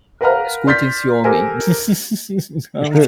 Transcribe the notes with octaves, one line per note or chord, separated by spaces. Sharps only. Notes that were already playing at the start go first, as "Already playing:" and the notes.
A#4 B4 F5 F#5 A#5 F6
D5 C6 F6 G6 A6 B6
G4 A4 A#4 C5 G#5